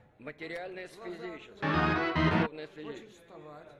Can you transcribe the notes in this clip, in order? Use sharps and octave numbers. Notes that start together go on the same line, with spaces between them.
D#3 G#3 C#4 D4 A4
D#2 F3 D#4 F#4 G#4 D#6
E4 F#4 B4
D#2 E3 D#4 B5 C6
G#2 E3 F#3 A3 A#3 D#4